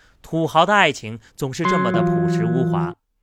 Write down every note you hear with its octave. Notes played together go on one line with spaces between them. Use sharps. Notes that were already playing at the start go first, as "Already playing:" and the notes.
F#3 C6
E3 F4